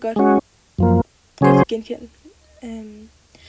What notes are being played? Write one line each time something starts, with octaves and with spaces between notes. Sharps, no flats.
G#3 C#4 F#4
F#2 F3 A#3
C#3 F#3 C#4 G#4 C5